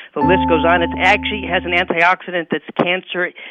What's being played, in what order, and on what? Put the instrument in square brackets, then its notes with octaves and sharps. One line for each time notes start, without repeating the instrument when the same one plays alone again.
[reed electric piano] D#2 C4 A5